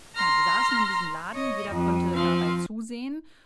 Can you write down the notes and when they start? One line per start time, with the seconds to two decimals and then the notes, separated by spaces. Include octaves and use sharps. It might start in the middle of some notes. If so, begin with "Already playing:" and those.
0.15 A#5 C6 F6
1.33 C#5 D#5
1.69 F2
2.13 F3 C4 F5